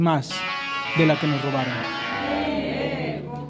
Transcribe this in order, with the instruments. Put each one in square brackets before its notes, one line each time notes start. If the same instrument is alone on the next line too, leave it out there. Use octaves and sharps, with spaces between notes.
[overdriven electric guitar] F#3
C#4
A2
D3
E2
C#4
G2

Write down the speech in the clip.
más de la que nos robaron.